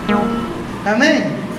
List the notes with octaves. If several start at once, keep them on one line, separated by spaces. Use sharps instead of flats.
G#3 A#3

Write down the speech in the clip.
Amén.